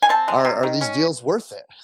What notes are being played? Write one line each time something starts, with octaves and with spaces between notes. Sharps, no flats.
G#5
C4 A5
G#3
C3
D#3
C#4